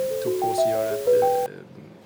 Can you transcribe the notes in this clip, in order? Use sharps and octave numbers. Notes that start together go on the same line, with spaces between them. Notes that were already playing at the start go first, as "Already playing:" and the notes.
Already playing: C5
A4
F#4
G5
E5
C#5
G#4
B4
G5